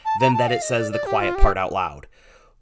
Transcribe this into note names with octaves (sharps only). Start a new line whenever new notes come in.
A5
A#5
A5
F5
D#5
D5
D5
G4
F4
G4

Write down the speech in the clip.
than that it says the quiet part out loud.